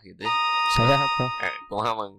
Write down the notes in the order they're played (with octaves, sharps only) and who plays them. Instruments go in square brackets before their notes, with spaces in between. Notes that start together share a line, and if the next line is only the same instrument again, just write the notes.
[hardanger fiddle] A#5 D#6